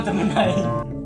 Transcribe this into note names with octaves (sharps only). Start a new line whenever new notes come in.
E5
A#2
A#2